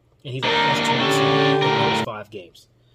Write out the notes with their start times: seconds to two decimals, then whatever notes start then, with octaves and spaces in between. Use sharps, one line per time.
0.43 A#3 D4 D#4 A#4
0.99 D3 C#4 G4 A4
1.62 A2 A#4